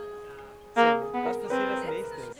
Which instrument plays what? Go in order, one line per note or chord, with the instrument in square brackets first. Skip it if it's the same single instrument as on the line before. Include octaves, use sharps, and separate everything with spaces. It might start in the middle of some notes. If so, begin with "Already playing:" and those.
Already playing: [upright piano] G#4
[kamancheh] A#3 [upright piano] G#4
[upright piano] G#4
[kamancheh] B3
[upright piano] A#4
[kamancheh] C4 [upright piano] B4
[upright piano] A#4